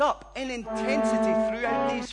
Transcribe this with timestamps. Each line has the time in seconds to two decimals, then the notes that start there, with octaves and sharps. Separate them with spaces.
0.66 A3 A#3 G4
1.65 C#3 A3 B3 C#4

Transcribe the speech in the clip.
up in intensity throughout these